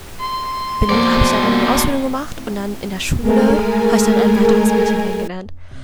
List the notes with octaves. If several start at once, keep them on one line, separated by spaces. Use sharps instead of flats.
C6
F2 B2 A#3 D5
A#3
G#3 A3 A#4 G#5